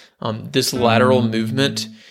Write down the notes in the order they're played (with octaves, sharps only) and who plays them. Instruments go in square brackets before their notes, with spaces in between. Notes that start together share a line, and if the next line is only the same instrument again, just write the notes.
[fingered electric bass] A2 C#4 [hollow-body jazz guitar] A3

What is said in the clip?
Um, this lateral movement